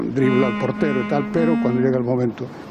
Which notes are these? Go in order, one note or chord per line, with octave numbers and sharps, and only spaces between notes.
G#3
G#3
A#3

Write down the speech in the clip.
dribla al portero y tal, pero cuando llega el momento